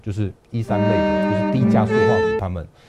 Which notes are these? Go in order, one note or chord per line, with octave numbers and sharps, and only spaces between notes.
G3 D#4
A2 G3
A4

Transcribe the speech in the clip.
就是一三类的，就是低价塑化股，他们